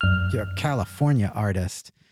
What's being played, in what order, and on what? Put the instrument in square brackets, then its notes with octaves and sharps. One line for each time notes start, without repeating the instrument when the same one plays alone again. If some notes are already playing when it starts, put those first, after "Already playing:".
[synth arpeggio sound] F#2 F6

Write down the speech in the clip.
you're a California artist.